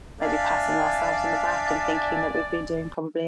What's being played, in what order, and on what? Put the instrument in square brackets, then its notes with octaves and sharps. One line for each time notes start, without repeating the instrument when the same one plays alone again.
[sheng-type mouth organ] D4 E5 G#5 [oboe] D5 [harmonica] F5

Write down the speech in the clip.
maybe patting ourselves on the back and thinking that we've been doing probably